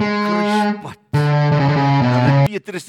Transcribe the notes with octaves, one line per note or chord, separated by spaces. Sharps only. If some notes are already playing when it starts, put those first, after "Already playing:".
G#3
D3
D3
C#3
D3
C#3
B2
C#3